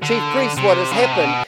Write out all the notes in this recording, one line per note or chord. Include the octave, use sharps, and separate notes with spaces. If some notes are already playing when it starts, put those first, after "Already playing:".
D3
C3
C#3
C3
B2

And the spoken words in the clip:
chief priests what has happened.